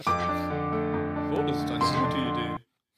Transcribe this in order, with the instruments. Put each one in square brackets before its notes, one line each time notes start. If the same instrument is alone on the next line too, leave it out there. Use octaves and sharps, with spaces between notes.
[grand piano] F2 [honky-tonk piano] D6
[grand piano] D4
D3
A3
F2
D4
D3
A3
[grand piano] F2 [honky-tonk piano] C6
[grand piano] D4
D3